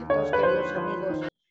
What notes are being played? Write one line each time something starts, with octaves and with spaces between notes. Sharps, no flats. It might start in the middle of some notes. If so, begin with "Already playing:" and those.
Already playing: D#2
D3 C#5
B4
F3 C5
F3
D#3